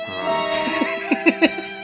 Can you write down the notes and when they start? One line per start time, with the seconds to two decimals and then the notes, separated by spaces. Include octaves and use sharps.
0.21 D#4 A#5 C#6